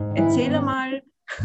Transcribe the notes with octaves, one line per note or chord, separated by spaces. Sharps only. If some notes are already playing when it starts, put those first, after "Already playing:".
Already playing: G#2
D#3
E3 E4
D#3
B3
G#2
C#4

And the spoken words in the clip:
Erzähle mal,